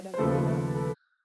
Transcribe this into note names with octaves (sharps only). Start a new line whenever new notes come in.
C5
D#2 C#3 F3 A3 A4 B4
A4 B4